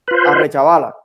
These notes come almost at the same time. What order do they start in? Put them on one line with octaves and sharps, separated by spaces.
B4 F4 C5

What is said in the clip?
a Rechavala.